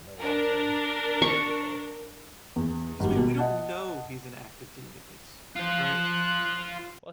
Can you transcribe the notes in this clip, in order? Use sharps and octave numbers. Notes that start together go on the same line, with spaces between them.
D4 A#4
C#6
E2
G#1 F#3 G3
B2
D#5 F#5 A5
F4 C5 F#6